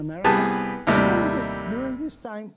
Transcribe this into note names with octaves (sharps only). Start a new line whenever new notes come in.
C2 B3 G4 G#4 B4 A5
D#2 A2 C3 G3